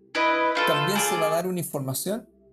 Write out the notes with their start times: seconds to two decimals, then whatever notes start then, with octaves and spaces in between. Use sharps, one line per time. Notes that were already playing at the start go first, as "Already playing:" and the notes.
0.15 E4 B4 D#5
0.55 A3 F4 A4
0.96 G#4 D5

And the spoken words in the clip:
también se va a dar una información